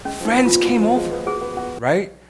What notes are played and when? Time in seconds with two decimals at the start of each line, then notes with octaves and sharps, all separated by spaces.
0.05 G#3 C#4
0.20 F3 D#4
0.35 B3
0.46 F4
0.51 A#2
0.65 A#2 F#4
0.81 F3
0.96 G#3
1.11 B3
1.26 F#4 G#4
1.41 B3
1.57 F#4